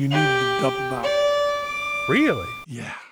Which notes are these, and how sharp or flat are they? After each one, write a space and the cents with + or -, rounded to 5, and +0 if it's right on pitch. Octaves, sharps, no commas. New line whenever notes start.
G4 +0
D5 -20
D6 +15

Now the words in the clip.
you needed to dump them out. really? Yeah,